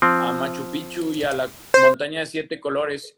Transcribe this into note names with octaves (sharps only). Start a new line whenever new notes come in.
F3 C4
C5